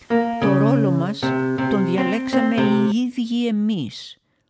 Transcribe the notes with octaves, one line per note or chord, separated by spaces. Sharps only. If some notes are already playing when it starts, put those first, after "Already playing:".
A#3
C#3
C3
C3
C4
C4
C3